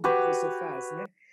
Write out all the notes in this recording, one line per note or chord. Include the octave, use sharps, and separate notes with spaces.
F#4 G4 B4 C#5